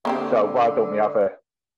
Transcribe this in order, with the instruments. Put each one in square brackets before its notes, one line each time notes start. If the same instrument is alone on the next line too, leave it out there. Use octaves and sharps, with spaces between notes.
[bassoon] D3 [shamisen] A#3 C4 G4